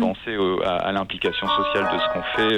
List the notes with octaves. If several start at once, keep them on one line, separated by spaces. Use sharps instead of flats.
B4
D4 A#5 C#6 D6
B3 D#5 G#5
D#5
B4 G#5 D#6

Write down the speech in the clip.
penser au- à, à l'implication sociale de ce qu'on fait.